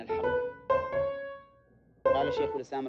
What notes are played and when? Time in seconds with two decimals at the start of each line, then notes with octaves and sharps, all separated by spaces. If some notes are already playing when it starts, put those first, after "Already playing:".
0.09 A4
0.23 B4
0.70 C5
0.92 C#5
2.05 C5
2.20 B4
2.37 A4